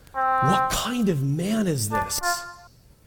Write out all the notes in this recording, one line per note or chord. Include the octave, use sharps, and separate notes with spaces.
C4
D4
F4